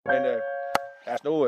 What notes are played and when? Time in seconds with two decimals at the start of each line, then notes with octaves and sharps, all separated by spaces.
0.06 C#5 F5 G6